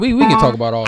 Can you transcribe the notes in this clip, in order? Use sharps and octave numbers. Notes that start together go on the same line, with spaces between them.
A3 A5
C#6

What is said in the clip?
We we can talk about all.